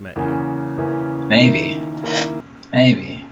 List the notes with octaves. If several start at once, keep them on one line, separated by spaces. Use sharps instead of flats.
E2 C#3 E3 A#3 C#4
E2 C#3 E3 A#3 C#4
D#3 A#3 E4
D#3 A#3 E4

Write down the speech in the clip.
met you. maybe, maybe.